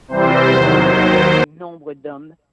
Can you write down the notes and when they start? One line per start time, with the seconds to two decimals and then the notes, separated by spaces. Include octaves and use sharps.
0.08 C3 E3 G3 C4 C5
0.49 E2 C3 D#3 F#3
0.88 D#2 D#3 F#3 C5